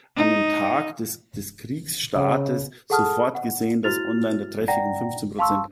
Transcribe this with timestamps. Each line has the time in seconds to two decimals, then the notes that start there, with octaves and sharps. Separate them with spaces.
0.16 D#4
2.16 C#3
2.90 G#4 A4 F#5 A5 D#6 F6
3.35 F#5
3.84 E4 F#4 F6 A6 F7
4.68 D5 F#5 G5 A#5 A#6
5.39 F5 A5 C6 C#6 E6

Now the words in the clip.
an dem Tag des, des Kriegsstartes sofort gesehen, dass online der Traffic um 15 Prozent